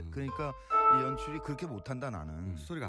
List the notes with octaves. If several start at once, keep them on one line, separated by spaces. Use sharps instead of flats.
C5
D#4 A4 E5 E6